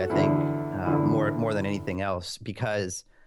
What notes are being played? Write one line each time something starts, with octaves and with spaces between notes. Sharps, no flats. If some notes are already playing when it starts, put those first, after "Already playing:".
Already playing: F#4 A4
E2 D3 E4
E2 D3 E4